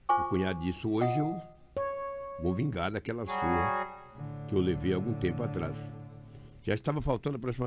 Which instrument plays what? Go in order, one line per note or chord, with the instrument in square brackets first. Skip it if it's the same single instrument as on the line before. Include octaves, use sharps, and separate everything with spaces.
[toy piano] F4 C5 G#5 C#6 D6
F4 D#5 F#5 D#6
[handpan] C#5
[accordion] F#3 G3 F#4 G#4
[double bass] A2 D3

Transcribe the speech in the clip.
o cunhado disse, hoje eu vou vingar daquela surra que eu levei algum tempo atrás. Já estava faltando